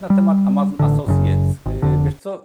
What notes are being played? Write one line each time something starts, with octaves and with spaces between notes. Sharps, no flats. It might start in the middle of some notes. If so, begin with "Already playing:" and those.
G3
A1 D3
F#1 F#2 C#3
G#1
F1 D3